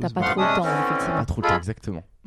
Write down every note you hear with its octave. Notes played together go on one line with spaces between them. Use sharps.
G2 F3 A3 F5 F#5 C6
C3 G#3 C#4 D4 D#6
D3 E3 C4 C#4
G2 G#3 F4 G#4 A4 B5